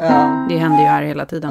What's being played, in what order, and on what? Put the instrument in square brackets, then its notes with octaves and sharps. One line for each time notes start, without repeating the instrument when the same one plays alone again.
[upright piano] C4 E4 A#5
[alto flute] G#5